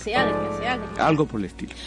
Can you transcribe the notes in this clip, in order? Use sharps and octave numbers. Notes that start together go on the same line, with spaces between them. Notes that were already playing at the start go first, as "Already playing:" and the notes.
G#2 F3 A3 D5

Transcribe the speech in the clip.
se agria, se agria. Algo por el estilo.